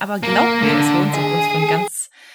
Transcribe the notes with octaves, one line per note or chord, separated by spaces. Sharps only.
A#3
D3
G#4